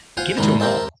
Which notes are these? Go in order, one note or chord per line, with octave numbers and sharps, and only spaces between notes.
F4 C5 F5 F#5 G#5
E2 G#2 C3 D#3 G#3 B3
C4 G4 A#4 C5 E5 A5